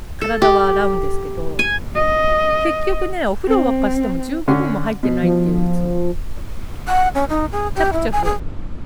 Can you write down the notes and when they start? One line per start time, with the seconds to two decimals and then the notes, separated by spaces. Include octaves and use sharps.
0.21 A4
0.42 G4
1.59 G#5
1.95 D#5
3.47 C4
4.48 D3 C#4
5.03 B2
5.23 F3
6.88 F#5
7.15 C#4
7.29 D#4
7.52 G#4
7.75 G4
7.93 E4
8.12 G#5
8.24 G#4